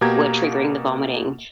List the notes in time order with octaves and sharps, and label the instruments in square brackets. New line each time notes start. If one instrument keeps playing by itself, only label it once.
[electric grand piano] B2 A#3 G4 A#5 G#6